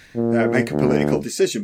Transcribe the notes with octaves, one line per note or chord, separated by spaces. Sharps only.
A#2
D2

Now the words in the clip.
uh, make a political decision.